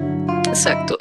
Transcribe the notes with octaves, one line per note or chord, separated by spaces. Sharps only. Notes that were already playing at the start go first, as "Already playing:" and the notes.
Already playing: G2 D3 F#3 E4
F4
D#4
E4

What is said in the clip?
Exacto.